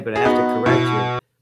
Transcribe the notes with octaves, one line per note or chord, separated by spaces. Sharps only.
G#4
B3 D#4 F#4
B2 E4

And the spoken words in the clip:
but I have to correct you.